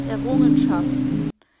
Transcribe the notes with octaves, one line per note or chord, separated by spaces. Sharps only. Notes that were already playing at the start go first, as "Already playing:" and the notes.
Already playing: C3 C#4
D#3 G#3 C4 D4
C3 C4 D4
D#3 G#3